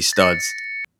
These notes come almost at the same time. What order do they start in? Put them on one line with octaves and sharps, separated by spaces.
A6 A#6 C#7